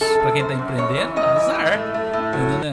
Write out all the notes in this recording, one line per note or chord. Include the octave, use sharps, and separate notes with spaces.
F#2 A4
F#2
F#2 C5
F#2
F#2 C#5
E3
F#2 D#5
E3
A2
A3
A3
A2
F#3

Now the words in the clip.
pra quem tá empreendendo, azar. Tá entendendo?